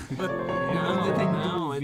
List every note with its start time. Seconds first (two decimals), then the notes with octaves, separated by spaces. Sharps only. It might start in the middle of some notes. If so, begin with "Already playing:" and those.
0.10 C3
0.20 C#5
0.29 F3 A3 D5
0.39 C5
0.49 C3 C#5
0.69 F3 A3 C#5
0.88 G#2 C5
0.98 C#5
1.08 D#3 F#3 A3 D#5
1.18 E5
1.28 G#2